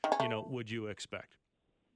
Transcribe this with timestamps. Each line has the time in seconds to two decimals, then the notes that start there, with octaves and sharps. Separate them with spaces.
0.04 D#3
0.12 C#4
0.20 A3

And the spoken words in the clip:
you know, would you expect?